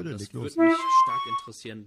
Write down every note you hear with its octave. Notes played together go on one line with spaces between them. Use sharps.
E4
C6
C#6